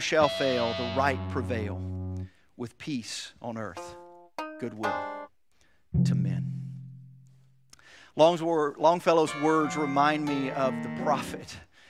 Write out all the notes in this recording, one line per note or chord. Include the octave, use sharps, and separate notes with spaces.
F#2 E5
F3
D#4
G3 G#3 D4 C5
C3 F3 F#3
F4 C#5 D5
F3 C5 F#5 D6
D#3 A4
A#3
F#3 C4 D4